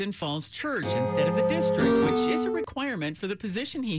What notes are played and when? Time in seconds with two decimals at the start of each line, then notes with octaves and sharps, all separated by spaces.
0.83 G#2 G#4
1.06 F3
1.78 C#3 A#3 G4 A#4
2.02 B3 A4